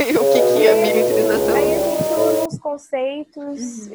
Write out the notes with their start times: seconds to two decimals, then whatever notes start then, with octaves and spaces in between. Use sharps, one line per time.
0.20 C#3
0.34 B2
0.55 A3
0.83 B2
1.10 A2
1.31 C#2
1.74 G3
1.93 D#4
2.16 A2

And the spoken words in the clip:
o que, que é militarização. Aí a gente usa uns conceitos uhum.